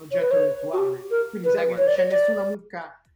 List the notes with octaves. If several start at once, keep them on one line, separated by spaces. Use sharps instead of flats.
C#5
B4
C#5
F#4
G4
A#4
B4
C#5
D5
C#5
D5